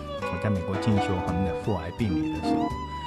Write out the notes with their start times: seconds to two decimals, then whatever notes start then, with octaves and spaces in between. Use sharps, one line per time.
0.22 G#3 B4 C#5
0.73 A2 G#3 B3 E4
0.96 B3 D4 F#5
2.09 D#3
2.43 C#2 D#3 A#3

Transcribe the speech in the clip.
我在美国进修他们的妇癌病理的时候，